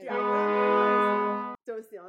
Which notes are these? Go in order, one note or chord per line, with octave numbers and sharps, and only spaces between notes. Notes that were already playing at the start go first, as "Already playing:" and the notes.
G#3 B3